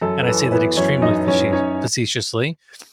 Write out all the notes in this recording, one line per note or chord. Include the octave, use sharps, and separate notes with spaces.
F#2 A4
B4
E3 A4
E3 B3 B4
F#2 C#4 C#5
F#2 D#4 D#5
F#2 C#4 C#5
C#4 D#4 C#5